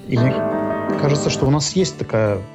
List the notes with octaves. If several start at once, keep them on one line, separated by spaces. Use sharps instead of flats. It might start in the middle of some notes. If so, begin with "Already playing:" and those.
A1 G#2 D#3 G3 A3 B3
A3
D#4
D#4
A1 G#2 D#3 G3 B3